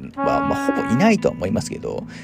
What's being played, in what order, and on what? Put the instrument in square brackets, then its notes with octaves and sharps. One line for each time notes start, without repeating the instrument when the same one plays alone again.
[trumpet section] C#4